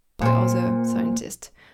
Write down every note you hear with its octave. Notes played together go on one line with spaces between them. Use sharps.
A#2 C4